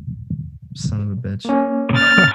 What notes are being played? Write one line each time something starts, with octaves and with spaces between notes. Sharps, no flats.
A#3 C#4
F6 A6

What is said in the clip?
Son of a bitch.